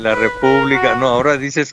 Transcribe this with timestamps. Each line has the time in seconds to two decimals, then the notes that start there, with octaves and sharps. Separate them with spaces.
0.12 B4
0.43 A#4
0.74 F#4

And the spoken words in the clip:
la República, no, ahora dices